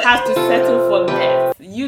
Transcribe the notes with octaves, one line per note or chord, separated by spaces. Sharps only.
C5
B4
C3 F3 A3 F4 A4
C3 F3 A3 G4 B4